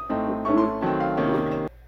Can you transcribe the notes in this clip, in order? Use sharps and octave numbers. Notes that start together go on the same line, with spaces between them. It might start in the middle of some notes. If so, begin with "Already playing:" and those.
Already playing: D#6
A2 A3 C4 D#4
A2 A3 C#4 C#6
C6
D#3 F#3 A3 C4 A5
F5
C3 D#3 A#3 C#4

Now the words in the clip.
por poner, ¿no?